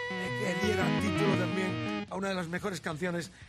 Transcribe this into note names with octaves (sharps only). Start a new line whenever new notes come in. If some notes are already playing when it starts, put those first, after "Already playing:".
Already playing: B4
F#3
B2
F#3
F#2 F#4
D#3 G#3 B3
F#2 C#4
D#4
D#3 G#3 E4
B3
A#2 D#4
G#3
A#2
G#3